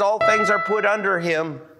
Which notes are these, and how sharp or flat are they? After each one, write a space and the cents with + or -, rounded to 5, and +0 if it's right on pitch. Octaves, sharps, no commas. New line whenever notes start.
E5 +0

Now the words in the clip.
all things are put under him,